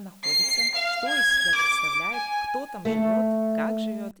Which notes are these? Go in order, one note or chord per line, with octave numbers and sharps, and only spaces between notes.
C7
F5
G#6
D6
G#5
A3